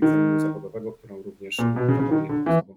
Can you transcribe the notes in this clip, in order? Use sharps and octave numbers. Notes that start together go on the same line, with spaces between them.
D#3
A#2
B2
C#3
C#3
D#3
D3
E3